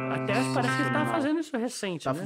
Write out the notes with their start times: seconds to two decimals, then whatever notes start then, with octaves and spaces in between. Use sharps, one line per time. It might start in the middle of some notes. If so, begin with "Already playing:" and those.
Already playing: C3 A3
0.29 C3
0.68 C4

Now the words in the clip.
Até acho que parece que ele Sensacional. fazendo isso recente, Tá, né?